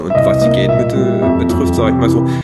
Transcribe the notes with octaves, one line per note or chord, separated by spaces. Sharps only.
E5
C2 D#5
A#3 D#5
A#2 E5
G3
F2 E5
F2
C3
E3